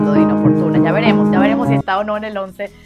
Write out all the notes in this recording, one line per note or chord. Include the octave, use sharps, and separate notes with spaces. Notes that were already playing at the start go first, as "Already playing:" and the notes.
Already playing: D#3 G#3
D#4
D#3
D#3
G#3
C#4
C#3